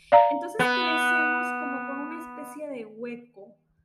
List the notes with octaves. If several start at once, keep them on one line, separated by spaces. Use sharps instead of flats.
D5 F5 A#5
B3